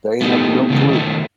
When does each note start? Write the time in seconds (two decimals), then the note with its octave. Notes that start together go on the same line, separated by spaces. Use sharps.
0.21 A3 B3 D#4 G4
0.70 C#3 E3 G#3 A4
0.89 D#3 F#3 A3